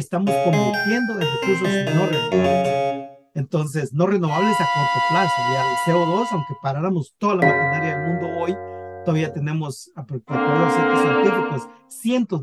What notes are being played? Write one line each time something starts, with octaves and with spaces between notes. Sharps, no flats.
C#3
G#3
G5
A#4
C4
G3
D#3
A#4
F#2
C#3
C#3
F5 B5
F#2 C#3 F5 B6
D3 A#3 C4